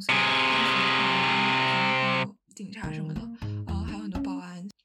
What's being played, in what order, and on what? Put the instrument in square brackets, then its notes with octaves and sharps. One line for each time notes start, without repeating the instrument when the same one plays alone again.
[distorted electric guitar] C3 G#4
[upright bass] D#3
A#3
G#2
E2
D#4
C#4